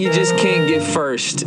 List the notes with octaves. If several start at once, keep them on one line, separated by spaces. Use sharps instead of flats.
E3 A#4
F3
E3
G2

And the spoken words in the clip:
you just can't get first